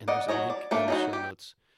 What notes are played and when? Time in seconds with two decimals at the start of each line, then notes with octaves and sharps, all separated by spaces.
0.08 D5 D#5 F#5
0.28 F#3 F#4 C#5 D#5
0.50 D5
0.71 A3 A#3 D4
0.88 F#3 D#4 F#4
1.13 G4